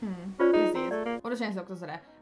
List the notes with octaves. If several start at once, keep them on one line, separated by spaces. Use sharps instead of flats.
C#4 F4 C5 D5
D#4 G#4
C4 A#5
A3 D5
A#3